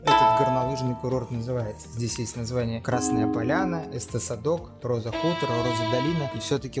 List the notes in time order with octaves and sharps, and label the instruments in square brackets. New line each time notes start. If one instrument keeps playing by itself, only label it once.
[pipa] E4 A4
[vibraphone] C4 D#4 G#4 F#5
[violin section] E4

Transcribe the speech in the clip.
этот горнолыжный курорт называется. Здесь есть название Красная Поляна, Эстесадок, Роза Хутор, Роза Долина, и все-таки